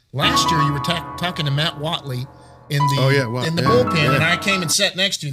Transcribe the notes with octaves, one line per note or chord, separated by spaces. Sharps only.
E1 D#2 C#3 E3 B3 D#6
C#6
B5
C#6
B5
F#2 D#3 G#3 B3 C#6
E6
E6
E6
E6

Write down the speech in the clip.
Last year, you were ta- talking to Matt Watley in the Oh, yeah, Wat- in the yeah, bullpen, and. I came and sat next to you.